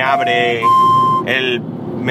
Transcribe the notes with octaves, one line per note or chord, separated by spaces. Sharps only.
F5
C6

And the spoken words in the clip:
abre el.